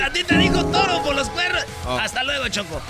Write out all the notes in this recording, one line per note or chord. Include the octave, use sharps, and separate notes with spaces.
B1 E2 C#4 E5 F5
A4 B4 C5 G#5 E6